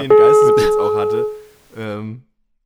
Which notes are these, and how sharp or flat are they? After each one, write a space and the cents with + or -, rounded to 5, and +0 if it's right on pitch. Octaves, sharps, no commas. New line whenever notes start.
G#4 +40